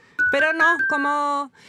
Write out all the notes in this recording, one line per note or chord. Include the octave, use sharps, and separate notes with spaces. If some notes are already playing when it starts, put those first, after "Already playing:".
F#6
G6
G#6
G6